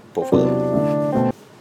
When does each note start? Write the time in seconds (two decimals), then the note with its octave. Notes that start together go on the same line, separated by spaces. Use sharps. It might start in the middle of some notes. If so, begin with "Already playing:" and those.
0.22 C4
0.32 E2 C3 F#3 B3 D4
0.72 D3 A3 E4
1.12 B2 A3 C4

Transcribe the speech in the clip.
på forhånd.